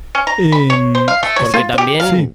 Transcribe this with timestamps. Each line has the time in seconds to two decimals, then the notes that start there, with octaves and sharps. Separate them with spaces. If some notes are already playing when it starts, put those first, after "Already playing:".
0.15 C#4
0.27 A#5
0.52 B5
0.70 C#5
0.95 C5
1.08 F5
1.23 A3
1.36 C#5
1.54 F4
1.78 G4
2.00 F5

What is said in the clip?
Em, porque exacto- también sí.